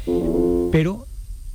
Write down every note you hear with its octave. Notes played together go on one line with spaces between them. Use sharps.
F2
E2
F2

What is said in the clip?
Pero